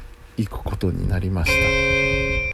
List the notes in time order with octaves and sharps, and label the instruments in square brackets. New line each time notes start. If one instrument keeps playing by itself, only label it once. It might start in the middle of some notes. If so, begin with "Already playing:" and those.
[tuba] C#3 [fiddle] C5 [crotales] D7 D#7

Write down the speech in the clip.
行くことになりました。